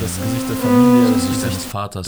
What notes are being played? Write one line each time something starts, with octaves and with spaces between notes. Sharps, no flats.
C4
B3
C4